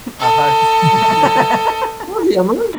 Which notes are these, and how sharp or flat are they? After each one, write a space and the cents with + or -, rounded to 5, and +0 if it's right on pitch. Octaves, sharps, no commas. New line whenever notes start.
A4 +25 D#5 +20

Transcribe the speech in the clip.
Ajá. ¿Cómo se llama?